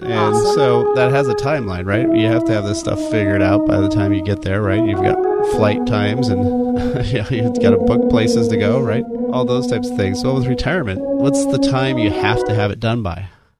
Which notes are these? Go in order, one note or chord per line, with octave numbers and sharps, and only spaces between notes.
F#4
G#4
E4
D#4
E4
F#4
G#4
B3
B3
A#3
B3
B3
A#3
B3
C#4
D#4
F#4
B4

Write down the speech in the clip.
And Awesome. so that has a timeline right? You have to have this stuff figured out by the time you get there right? You've got flight times and you know, you've got to book places to go right? All those types of things. So with retirement what's the time you have to have it done by?